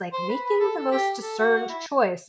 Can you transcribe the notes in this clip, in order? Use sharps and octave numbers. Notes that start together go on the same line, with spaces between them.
C5
B4
B4
A4
A4
G4
A4
F#4
E4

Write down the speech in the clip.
like making the most discerned choice